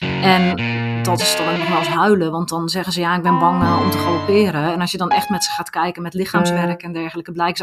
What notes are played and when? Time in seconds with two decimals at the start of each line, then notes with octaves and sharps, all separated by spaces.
0.03 C#3 F#3
0.31 F2 F5
0.59 A#2
1.20 A4 D#5
1.56 E4 F4
3.26 C4 B5
3.62 G2 D3 A#3 C#4 E4 C6
3.93 D#4
5.11 G#5
6.34 F3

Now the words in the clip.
En dat is dan ook nog wel eens huilen, want dan zeggen ze ja, ik ben bang uh, om te galopperen. En als je dan echt met ze gaat kijken met lichaamswerk en dergelijke, blijken ze